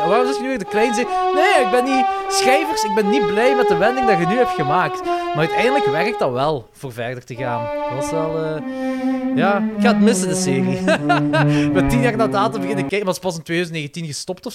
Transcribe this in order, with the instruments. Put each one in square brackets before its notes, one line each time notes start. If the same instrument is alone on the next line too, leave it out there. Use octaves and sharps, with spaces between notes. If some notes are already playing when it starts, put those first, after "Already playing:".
Already playing: [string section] G#4
G#4
F#4
G4
G4
A4
G#4
G#4
G4
F#4
F4
G#4
D4
C4
A3
G#3
F#3
D3
D3
C#3
C3
C#3